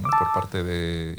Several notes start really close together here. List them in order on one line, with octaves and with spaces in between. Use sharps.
D6 E6 A5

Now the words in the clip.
¿no? Por parte de.